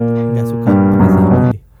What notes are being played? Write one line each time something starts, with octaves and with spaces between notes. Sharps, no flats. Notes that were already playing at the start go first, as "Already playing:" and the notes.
Already playing: A#2 A#3
G2 G3
F#2 F#3
B2